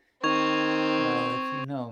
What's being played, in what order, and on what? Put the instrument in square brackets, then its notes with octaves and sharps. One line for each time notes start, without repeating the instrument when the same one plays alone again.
[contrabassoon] D#3 [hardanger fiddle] C4 [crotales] C#6 G#6 F7